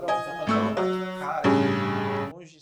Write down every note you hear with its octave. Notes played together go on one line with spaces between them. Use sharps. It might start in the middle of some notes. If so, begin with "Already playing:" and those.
D#5 G#5
G#1 A3 E6
F#3
A1 G2 C#3 G#4